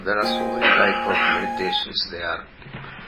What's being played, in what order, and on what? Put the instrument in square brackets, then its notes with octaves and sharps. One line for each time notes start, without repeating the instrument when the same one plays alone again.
[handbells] A#3 F4 C5 D#5 G5 [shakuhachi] G#5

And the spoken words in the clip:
There are so many type of meditations they are